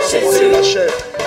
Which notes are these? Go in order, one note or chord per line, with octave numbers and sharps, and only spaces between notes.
G4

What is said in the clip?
commencé Jésus. l'achève.